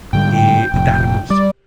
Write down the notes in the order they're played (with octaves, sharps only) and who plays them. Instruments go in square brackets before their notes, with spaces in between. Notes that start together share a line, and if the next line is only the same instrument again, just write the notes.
[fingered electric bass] G#2 D3 G3 [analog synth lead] G5
[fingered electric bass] F1
[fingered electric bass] G3 [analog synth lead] D5